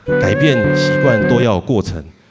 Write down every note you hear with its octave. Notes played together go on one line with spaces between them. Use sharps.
D3 F#3 B3 B4
C5
C#5
C5
D3 F#3 B3
D3 F#3 B3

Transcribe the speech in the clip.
改变习惯都要有过程。